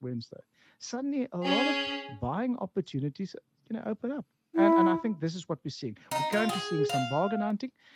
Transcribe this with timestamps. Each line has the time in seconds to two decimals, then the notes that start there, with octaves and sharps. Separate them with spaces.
1.43 C#4 G#4
4.54 E4
6.11 D#4
6.32 F4
6.49 G#4
6.89 F5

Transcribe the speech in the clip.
Wednesday. Suddenly, a lot of buying opportunities, you know, open up. And and I think this is what we're seeing. We're currently seeing some bargain hunting,